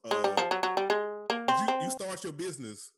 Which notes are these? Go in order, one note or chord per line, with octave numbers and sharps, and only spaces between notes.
G#3
G3
F3
F#3
F#3
G3
G#3
A#3
C4
C4